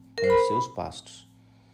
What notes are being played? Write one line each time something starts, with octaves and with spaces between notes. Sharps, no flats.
A#4
C5
B5